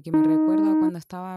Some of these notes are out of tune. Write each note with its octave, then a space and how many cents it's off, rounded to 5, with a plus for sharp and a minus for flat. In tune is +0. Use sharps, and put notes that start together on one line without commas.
D#4 +5